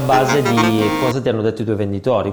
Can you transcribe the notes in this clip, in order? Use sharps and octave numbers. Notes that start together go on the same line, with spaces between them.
G#2 G#3
A#2
G3 A#3
D#3
F3
D#3 C4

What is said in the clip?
base di cosa ti hanno detto i tuoi venditori.